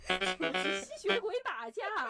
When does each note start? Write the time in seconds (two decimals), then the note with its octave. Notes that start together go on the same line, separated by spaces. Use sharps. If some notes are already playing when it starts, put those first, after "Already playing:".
0.09 F#3
0.21 G3
0.26 F#3
0.42 E3
0.54 F#3
0.64 G3
1.09 G3